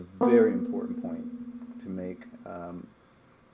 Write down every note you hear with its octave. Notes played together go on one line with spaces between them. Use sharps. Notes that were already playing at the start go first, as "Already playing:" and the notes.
A#3 B3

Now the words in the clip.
a very important point to make um,